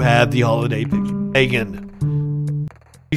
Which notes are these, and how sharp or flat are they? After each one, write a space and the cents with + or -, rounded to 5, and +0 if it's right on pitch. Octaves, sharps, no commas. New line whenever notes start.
D3 -45
G3 +30
D3 +0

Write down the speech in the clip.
have the holiday picture taken. He